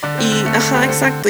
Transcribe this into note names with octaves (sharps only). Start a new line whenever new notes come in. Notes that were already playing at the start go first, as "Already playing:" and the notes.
D3 D5
C4
D3
A3 A4
D3 A4
C4 G4
C5
D3 A4
C4